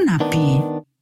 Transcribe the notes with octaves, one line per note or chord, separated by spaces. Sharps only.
D#3 B3 D4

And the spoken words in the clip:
nabi.